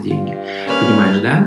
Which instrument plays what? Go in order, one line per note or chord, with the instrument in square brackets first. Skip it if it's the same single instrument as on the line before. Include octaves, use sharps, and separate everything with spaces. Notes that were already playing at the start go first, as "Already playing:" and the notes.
[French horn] G2 [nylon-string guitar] F4
[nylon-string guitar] A#3 D5 [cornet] C#4 [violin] B4 F6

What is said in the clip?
деньги. Понимаешь, да?